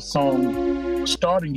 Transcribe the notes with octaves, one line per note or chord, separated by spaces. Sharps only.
C#4 F4